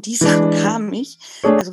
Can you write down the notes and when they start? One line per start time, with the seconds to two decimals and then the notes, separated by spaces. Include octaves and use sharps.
0.21 E3 G#3 D4
1.44 A3 D4 G#4 C#5